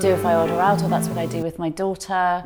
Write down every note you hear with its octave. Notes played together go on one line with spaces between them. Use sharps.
G2 G4 A4
A3
G#4
C#4 G4 A4
E3
A3
B2